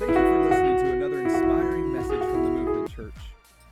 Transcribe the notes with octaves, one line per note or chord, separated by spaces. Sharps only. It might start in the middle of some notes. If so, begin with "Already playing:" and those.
Already playing: G#4 B4
E4
F#4
F#4
E4
F#4
E4
E4
F#4
G#4
F#4
E4
G#4